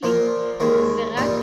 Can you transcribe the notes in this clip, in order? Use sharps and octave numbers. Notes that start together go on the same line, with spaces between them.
A#2 F3 A#3
D#2 D#3 G#3
A#2 G3 C4 D#4